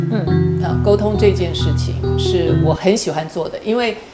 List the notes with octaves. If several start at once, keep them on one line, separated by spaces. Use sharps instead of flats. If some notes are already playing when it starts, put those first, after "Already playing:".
Already playing: C#3 E3 F4
F#2 C#3 E3 F#4
E2 B2
E2 B2 F#4
E2 B2
E2 B2 G4
F#4
F2 C3 D#3 E4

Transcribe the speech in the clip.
嗯。啊，沟通这件事情是我很喜欢做的，因为